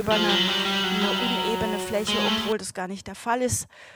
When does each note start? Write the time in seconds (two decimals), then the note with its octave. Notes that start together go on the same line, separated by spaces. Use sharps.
0.11 F3
0.29 F#3
0.48 G3
0.65 G3
0.84 F#3
1.01 G3
1.19 F#3
2.08 G#3
2.26 A3